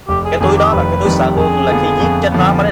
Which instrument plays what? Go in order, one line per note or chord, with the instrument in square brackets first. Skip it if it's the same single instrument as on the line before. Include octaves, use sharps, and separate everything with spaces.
[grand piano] F1 [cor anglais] G4
[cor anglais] G#4
[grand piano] F2 D#3 G3 [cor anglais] G#4
[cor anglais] G4
[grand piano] F1 [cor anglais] B4
[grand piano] F2 D#3 G3
[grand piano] F2 [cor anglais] G#4
[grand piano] D3 F3 B3
F2
D3 F3 B3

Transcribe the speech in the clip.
Cái túi đó là cái túi xạ hương là khi giết chết nó mới lấy